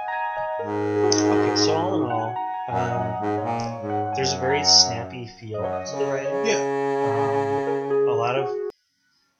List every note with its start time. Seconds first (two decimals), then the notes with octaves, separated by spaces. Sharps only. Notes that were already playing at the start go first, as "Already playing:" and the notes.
Already playing: D#5 F#5 G#5
0.08 A#5
0.12 G#5
0.37 D#5
0.59 G#2 A#4
0.96 G#4
1.03 F#4
1.10 D#4
1.18 F#4
1.93 D#4
2.01 F#4
2.10 F#5
2.19 G#5
2.36 A#5
2.54 G#5
2.71 F#2 G#5
2.81 F#5
2.92 F#2 D#5
3.01 F#5
3.19 G#2
3.38 C#5
3.42 A#2 D#5
3.66 C#5
3.78 G#2
3.90 F#5
4.13 F#2 G#5
4.49 A#5
4.66 F#5
5.54 F#2 D#5
5.64 C#5
5.73 D#5
5.90 C#3
6.25 C#3 C#5
7.58 G#4
7.67 A#4
7.90 G#4
8.14 G#4
8.37 F#4